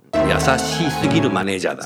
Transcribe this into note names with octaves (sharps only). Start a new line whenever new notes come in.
D#2 D#3 A3 C4 E5
F#5
G#5
A2 F#3 C#4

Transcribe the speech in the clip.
優しすぎるマネージャーだな。